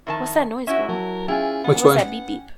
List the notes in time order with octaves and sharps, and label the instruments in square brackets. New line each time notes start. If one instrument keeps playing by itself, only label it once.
[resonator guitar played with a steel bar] F2 D#3 A5 [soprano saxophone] E4
[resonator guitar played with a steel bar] C#4 E4 F#4 [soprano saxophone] E5
[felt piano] F#3 A5 [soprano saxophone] A#4
[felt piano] C#4 G5 G#5 [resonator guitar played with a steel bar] E4 F4 [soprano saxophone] G#4
[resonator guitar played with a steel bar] B3 [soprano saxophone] F#5